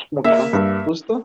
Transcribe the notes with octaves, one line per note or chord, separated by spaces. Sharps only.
A#3 E5
G2